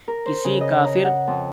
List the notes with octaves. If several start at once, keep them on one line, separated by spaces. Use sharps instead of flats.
A#4
C5
C#3
D#5
A#5
F#5
F2